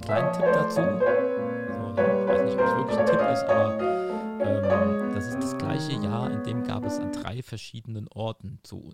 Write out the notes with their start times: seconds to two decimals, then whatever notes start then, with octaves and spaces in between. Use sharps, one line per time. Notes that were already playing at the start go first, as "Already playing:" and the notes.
Already playing: A#2
0.09 E5
0.15 F3 C#5 D#5
0.41 C#5
0.45 A3 C5 D5
0.76 A#2 C#5 D#5
1.00 C5
1.06 C4 B4 C#5
1.36 A#2
1.67 A#2
1.97 G3 B4 C#5
2.27 C4 B4 C#5
2.58 A#2 A#4 C5
2.88 A3 D5
2.98 C#5
3.07 C5 D5
3.19 C#4 D#5 F5
3.49 A2 C#5 D#5
3.79 F#3 D#5 F5
4.09 A3
4.40 C#4
4.63 D5
4.70 G#3 C#5 D#5
5.01 B3
5.31 C3
5.61 D#3
5.92 G#3
6.22 B3
6.52 B3
6.82 D4